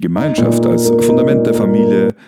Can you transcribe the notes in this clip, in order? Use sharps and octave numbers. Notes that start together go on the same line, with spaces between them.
D#4
A#2
A#4
A#3
D#4
A#2
A#4
A#3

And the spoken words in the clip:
Gemeinschaft als Fundament der Familie,